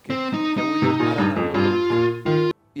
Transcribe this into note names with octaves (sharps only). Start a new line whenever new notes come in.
C4
D#4
D#4
C3
A#2
G2
F2
G2 F4
A#2
D#3 F4